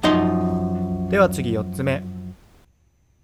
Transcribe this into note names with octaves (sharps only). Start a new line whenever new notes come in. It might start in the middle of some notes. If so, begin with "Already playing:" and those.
F#2 F3 D#4 D#5 C6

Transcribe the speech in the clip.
では次4つ目。